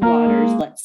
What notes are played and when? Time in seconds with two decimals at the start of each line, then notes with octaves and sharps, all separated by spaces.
0.02 A#3 A#4
0.26 G#3